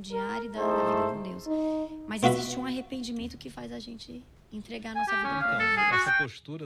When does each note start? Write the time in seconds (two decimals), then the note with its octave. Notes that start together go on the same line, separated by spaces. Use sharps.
0.11 A#4
0.57 A3 D#4 E4 G#4 A4 C5
1.47 D#4
2.23 B2 F4 F#4 E5 B5
4.95 G#5
5.07 G4
5.24 C#4
5.41 F5
5.60 A4
5.77 G#4
5.91 F#4
6.07 G5